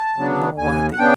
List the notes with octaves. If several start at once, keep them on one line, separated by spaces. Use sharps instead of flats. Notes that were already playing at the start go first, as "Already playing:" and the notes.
Already playing: A5
C#3 F#3 B3 D4
D#2 G#5
F#5
C#3 B3 D4 G5